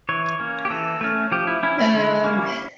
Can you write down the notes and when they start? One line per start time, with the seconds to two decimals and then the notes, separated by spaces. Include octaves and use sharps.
0.09 E3 C#5
0.40 A#3 C#4
0.65 G4
0.70 E3 A4
1.01 A3 C#4
1.32 F3 G4
1.47 E4
1.63 C#4 E4
1.78 E4
1.94 D3
2.24 G3 A#3 C#4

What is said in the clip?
Uh,